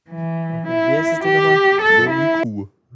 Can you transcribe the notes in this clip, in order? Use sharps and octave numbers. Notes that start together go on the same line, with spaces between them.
E3
E4
G4
A4
E4